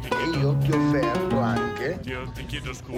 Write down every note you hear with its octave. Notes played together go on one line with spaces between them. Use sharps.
B4
C#2
D3
F4
F#3
A#2
G#4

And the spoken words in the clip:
e io ti ho offerto anche Io ti chiedo scusa.